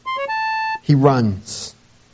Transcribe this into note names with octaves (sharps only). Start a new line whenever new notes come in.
C6
C#5
A5